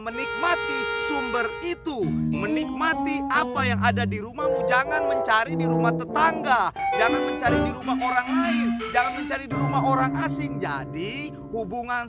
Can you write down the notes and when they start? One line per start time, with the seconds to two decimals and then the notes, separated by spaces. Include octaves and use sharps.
0.11 G#4 A#4
2.03 D#2
2.33 D3
2.46 D#4
2.63 C4
2.92 C#4
3.35 B3
3.56 G2
4.39 E3 F3 A#4 C5
4.85 E4 G4 G#4 B4 C#5 E5
5.46 F2 D#3 E3
6.08 D#2 B2 D3 F3 A3
6.76 G5 C#7
6.92 G#3 F#4 B4
7.09 D4
7.46 G#1 D#2 D4 G4 C#5 D5
7.82 C4
8.00 F#5
8.26 C4
8.43 A#3
8.79 A4
8.96 F#5
9.14 D4
9.51 C#2 B2 D3 C5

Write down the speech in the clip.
menikmati sumber itu, menikmati apa yang ada di rumahmu. Jangan mencari di rumah tetangga, jangan mencari di rumah orang lain, jangan mencari di rumah orang asing. Jadi, hubungan